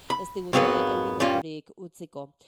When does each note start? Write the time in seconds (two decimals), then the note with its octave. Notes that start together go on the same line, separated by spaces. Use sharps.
0.10 B5
0.53 F2 G#2 F#3 A#3 B3 B4
1.20 G2 A#2 G3 A#3 C#4 F4